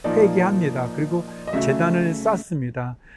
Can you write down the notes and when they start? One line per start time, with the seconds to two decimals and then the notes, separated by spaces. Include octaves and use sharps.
0.04 A#2 F3 A#3 D#4 D5
1.47 D#5
1.53 C#3 F#3 A3 E5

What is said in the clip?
회개합니다. 그리고 재단을 쌓습니다.